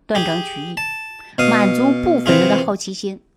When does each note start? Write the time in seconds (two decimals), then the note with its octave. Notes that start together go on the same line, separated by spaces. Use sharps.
0.15 G4 G#4
0.77 A5
1.38 B2 F5 D#6
2.26 C3 E3 F4 G#4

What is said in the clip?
断章取义，满足部分人的好奇心，